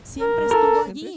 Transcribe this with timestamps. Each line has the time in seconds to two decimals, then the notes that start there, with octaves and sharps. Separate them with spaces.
0.20 A#4
0.51 A4 A#4